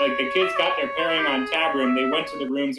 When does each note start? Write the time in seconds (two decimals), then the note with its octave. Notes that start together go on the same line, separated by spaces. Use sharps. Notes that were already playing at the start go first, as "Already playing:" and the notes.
Already playing: C#5
0.38 C#5
0.42 E5
0.56 C#5
0.70 C#5
0.99 C5
1.08 E4
1.18 G4
1.28 G#4
1.56 C#5
1.84 E5
2.13 C#5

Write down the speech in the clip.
Like, the kids got their pairing on tab room. They went to the rooms.